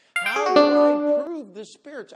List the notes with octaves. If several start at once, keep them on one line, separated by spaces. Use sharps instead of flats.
F5
G5
G#4
F#4
D4